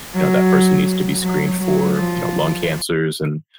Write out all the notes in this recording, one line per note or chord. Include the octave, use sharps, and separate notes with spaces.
F#3
F#3
F#3
F3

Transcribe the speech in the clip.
you know, that person needs to be screened for, you know, lung cancers and